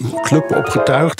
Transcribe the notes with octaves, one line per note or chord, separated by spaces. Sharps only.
E4 A#5
F4 G4 C#5 G#5
F#4 G4 A4 A#4 F5 F#5
D#6
E4 G#4 C5 D5 F5
E5 C#6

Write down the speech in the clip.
club opgetuigd.